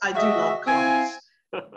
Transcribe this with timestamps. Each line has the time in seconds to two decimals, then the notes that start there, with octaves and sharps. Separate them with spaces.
0.15 F#4 G#4 D#5 E5
0.67 C4 E4 F5 G#5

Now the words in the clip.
I do love Columbus.